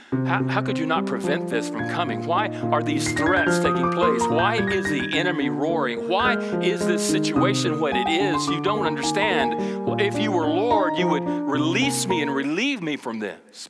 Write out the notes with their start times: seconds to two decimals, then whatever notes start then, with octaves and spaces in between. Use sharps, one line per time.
0.12 C3
0.40 C3
0.67 C4
0.96 G3
1.24 F3
1.52 D4
1.79 A#2 G#6
2.07 A#2
2.35 D#4
2.63 A#2
2.90 D#3
3.06 C7
3.16 D4 A#6
3.26 G#6
3.36 G6
3.46 F3 F6
3.65 D#6
3.75 F3
3.83 D6
4.02 A#3 C6
4.21 A#5
4.30 A#2
4.39 G6
4.58 G3 G#6
4.67 A#6
4.71 G#6
4.85 D#3 A#6
5.00 G#6
5.13 D3 G#6
5.41 D3
5.69 A#3
5.97 A#3
6.19 G6
6.24 G#3 F6
6.52 F3
6.81 G#3
7.09 D#3
7.36 C3 D#6
7.64 A#3
7.92 G3 G#5
8.06 G5
8.20 D3 G#5
8.34 C6
8.47 D3 D6
8.66 C6
8.75 A#3 G#5
8.85 A#5
9.03 D#3 G#5
9.22 A#5
9.31 A#3
9.40 G#5
9.58 G3
9.87 A#2
10.14 D4
10.42 D4
10.70 D#4 A#5
10.98 F3
11.26 D4
11.54 C3
11.82 A#3 G#5
12.09 A#3 A#5